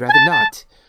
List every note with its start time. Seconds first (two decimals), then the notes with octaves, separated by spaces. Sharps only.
0.09 G#5
0.13 A5
0.31 A5